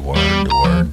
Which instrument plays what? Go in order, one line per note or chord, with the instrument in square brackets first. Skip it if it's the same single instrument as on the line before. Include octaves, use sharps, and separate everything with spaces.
[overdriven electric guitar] G3
A#5
F3